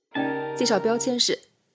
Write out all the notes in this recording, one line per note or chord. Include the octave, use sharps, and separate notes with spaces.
C#3 C#4 D#4 G4 A#4 D5 G5 A5